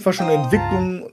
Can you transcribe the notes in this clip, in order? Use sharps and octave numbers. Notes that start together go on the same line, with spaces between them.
D#4 C5 F5 G5 D#6
C#2 G2 F4 A5 A#5